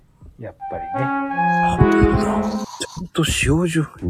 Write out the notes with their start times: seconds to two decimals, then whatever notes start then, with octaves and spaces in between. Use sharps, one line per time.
0.61 G5
0.94 C#4
1.31 F3 G#5
1.78 G#3 E4 F#4
2.13 A3 C4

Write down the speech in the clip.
やっぱりね。あちゃんと使用順